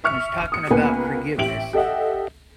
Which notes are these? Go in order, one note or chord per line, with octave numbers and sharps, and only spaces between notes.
E5 C#6 F6 C#7
D#6 C#7
C#2 A#3 B3 B4 G#5
A1 G4 E5 D7 F#7
G4 A4 D#5 E5 F#5